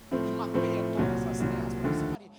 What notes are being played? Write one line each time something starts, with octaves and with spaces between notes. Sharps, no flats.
A2 F3 A3 C4
A2 F3 A3 C4
C2 A#2 F#3
C2 A#2 F#3
D#2 D3 F3 A3